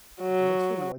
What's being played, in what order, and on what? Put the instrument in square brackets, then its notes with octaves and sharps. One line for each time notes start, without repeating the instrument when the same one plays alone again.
[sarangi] F#3